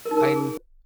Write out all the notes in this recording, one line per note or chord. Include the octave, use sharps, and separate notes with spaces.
A#4
D#4
A#4
G#4